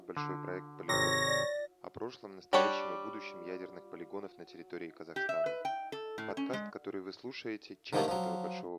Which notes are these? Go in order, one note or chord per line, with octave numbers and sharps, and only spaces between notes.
D3
G#1 C3 C#5 A#6
D5
G3 D4 G4 C#5 F#5
G4
E5
B4
G5
A4
A2
C#4
G#3
D3 D#3 F3 G3 A3 A#3
F3 F#3